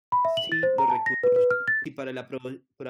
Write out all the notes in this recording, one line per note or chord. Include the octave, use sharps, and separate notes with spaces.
B5
E5
F#7
A6
C5
A#5
A5
A#6
B4
B4
F6
A6